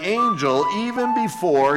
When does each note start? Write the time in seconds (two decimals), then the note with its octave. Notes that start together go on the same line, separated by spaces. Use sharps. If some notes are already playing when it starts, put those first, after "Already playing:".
0.17 D6
0.59 B5
0.97 G5
1.02 A5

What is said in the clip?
angel even before